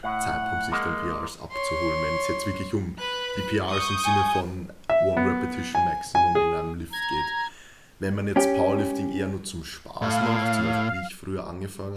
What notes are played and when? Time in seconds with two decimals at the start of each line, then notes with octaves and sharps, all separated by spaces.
0.04 A2 F#5
0.72 G#3 A#3
1.52 C#5 C6
2.99 B4 B5 F#6
3.69 C#6 D#6 G6
4.06 G#5
4.90 E5
5.17 B3
5.75 G#5
6.15 G#5
6.35 G#4
6.93 A#5 G#6
8.36 C#4 G4
10.02 A2 F5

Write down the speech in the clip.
Zeitpunkt, sich dann PRs abzuholen. Wenn es jetzt wirklich um die PRs im Sinne von One Repetition Maximum in einem Lift geht. Wenn man jetzt Powerlifting eher nur zum Spaß macht, zum Beispiel wie ich früher angefangen